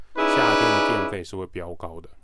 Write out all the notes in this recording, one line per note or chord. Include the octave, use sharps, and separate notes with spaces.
C#4 D#4 E4 G#4 B4 D5